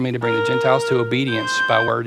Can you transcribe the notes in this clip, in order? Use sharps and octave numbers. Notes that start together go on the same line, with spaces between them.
A#4
C5 G6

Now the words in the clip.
me to bring the Gentiles to obedience by word